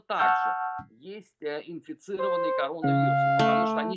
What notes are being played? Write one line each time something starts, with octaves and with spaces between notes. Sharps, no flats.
F#5 A5 C#6 E6 F6 G6
C5
C#3 F5
A3